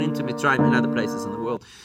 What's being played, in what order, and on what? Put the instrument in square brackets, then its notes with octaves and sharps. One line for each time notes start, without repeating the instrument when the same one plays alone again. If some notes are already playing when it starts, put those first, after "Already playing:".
Already playing: [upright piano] D3 A#3 D4
D3 A#3 D4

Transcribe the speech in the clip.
into Mitzrayim and other places in the world.